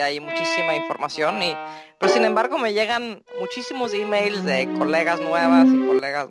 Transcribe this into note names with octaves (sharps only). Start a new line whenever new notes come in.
E4
D#3
F#4 G#4 D5
B4
G#4
F#3
D#4
C#5
C4
G4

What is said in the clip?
hay muchísima información y pero sin embargo me llegan muchísimos emails de colegas nuevas y colegas